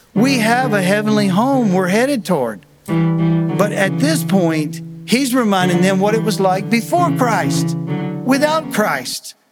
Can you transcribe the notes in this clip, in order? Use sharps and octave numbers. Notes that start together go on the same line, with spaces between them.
D3 F#3
D3
C#3
D3
E3 G3
E3 G3
D3 F#3
C#3 E3
D3 F#3
E3 G3
D3
C#3 E3
C#3 E3
D3 F#3
G3 B3
A#3 C#4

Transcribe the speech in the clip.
We have a heavenly home we're headed toward. But at this point, he's reminding them what it was like before Christ, without Christ.